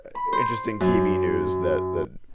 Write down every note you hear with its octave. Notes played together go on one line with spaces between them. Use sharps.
B5
C5
F#2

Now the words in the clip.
interesting TV news that that